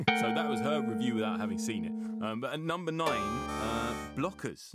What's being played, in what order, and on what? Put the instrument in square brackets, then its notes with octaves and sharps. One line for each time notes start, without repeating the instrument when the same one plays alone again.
[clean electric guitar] A3 A#4 F#5 G5
[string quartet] D2 G5 [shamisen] F#3 D5 [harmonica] G#4 [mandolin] D6
[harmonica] F#4 A4 D#5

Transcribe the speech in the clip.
so that was her review without having seen it. Um, but at number nine, uh, Blockers.